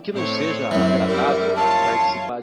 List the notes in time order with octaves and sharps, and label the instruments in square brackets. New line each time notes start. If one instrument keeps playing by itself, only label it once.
[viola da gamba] A2 C4 C#5
[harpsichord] F#2 E3 [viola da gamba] C4
[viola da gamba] G3 E4 [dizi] A#4
[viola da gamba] F4 C#5 [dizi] A5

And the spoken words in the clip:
que não seja agradável participar